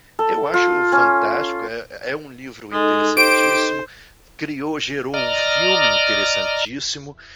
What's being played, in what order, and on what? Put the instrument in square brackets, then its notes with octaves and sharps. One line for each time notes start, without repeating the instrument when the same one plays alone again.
[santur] A4
F4
C#4
[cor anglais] G#3 [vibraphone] D#4 A4 D#5
[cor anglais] G4 [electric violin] C5 [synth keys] D7
[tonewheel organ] D5 D#5 A#5 F6